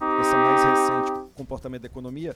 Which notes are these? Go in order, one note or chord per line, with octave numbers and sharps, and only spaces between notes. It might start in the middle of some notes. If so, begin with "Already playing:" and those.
Already playing: C4 D#4 G4